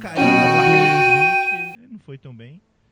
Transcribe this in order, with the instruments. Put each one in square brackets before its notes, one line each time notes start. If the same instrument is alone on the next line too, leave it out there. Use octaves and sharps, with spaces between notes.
[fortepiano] B2 C#4 [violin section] F#4 [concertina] G5 [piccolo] D#7